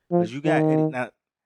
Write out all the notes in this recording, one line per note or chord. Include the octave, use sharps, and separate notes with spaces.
F3
D#3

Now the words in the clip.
Because you got Eddie now,